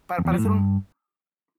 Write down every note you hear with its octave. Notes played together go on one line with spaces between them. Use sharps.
F2
E2
F3
A2
G2